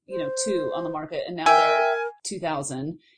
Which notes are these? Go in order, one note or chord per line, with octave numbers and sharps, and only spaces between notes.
C5
A#4 E5 G5 G#5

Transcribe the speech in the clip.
you know, two on the market and now there are 2000